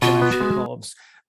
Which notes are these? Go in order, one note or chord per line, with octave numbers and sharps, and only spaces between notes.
B2 F4
B3
F#4
G#3